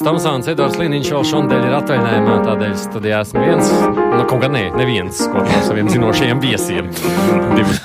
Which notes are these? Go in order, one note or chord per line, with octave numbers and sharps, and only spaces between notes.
D#3
F3
F3 G#3
F3
D#3
D#3 G3
G3 A#3
G3 A#3
G#3 C4
G3 A#3
G#3 C4
F3
D#3 G3
F3 G#3
D#4 G4
F4 G#4
G4 A#4
F4 G#4
A#3 D4
G3 A#3
G#3 C4
F3
D#3
F3
F3
D#3
F3
F3
G3
F3
D#3 G3